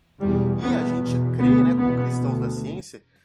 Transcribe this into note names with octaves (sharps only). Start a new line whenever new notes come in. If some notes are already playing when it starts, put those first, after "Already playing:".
E2 B2 G3
E2 B2 B3
E2 B2
D2 B3
E2 B2 B3
D2